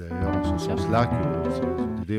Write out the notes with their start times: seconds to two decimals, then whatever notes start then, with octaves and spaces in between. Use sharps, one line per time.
0.11 B3
0.21 E2
0.27 D4
0.33 F#2
0.44 E2 E3
0.61 G3
0.77 F#2 E3
0.89 G2
0.95 E2 A2
1.11 E2 B2
1.23 D3
1.28 C3
1.34 E3
1.45 B3 C4
1.62 B3 F#4
1.78 A2 B3